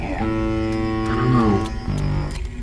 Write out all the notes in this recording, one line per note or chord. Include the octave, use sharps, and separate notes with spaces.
A2
G1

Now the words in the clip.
here? I don't know.